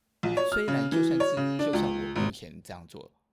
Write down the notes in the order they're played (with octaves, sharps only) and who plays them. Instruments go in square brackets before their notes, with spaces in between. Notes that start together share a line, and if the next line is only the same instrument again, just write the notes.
[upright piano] A#1
C#5
F6
C#3
E3
C#5
C#3
D4
C#2
G#1